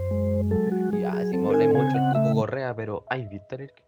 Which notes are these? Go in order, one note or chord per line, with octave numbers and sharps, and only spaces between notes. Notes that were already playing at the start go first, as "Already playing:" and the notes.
Already playing: F#2 C5
G#3
F#3 A4
F#4
F#3 G#4
G#4
C4 A4
G#5
C#3 G#5
F#5
A3 E5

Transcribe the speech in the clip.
Ya, sí, me hablé mucho el Tuco Correa, pero ay, ¿viste el?